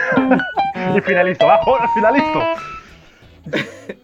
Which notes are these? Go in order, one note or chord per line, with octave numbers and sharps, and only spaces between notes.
C4
F#6
G5
F#3
C#5
E5
A#5
D#4
E4
E6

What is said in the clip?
Y finalizo, bajo, finalizo.